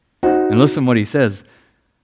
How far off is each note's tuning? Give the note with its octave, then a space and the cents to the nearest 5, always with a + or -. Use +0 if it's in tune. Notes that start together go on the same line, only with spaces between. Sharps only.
D#4 +0 F#4 +0 C5 +20